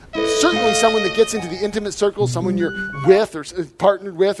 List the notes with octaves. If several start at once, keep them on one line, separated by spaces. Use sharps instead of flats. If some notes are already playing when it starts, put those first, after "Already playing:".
E4 A4 B4 D#5
A3 F#4 F5
F#5 G#5
B2
G3
F#6
C#6
F5